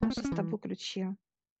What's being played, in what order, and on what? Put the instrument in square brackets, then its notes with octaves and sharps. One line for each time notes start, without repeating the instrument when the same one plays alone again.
[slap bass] A3
C4
A#3
C#4
E3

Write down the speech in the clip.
Наши с тобой ключи